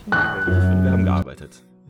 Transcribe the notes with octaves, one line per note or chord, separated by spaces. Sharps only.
F#6
F#2